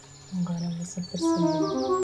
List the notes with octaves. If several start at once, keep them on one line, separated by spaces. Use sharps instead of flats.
E4
D#4
G4
C4
F#4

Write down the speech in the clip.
Agora você percebeu